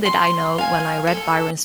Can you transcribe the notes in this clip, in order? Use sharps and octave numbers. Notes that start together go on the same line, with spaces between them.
C6
F5 G#5
A4